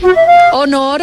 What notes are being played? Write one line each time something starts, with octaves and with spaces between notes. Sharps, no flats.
F#4
E5
F5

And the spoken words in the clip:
honor,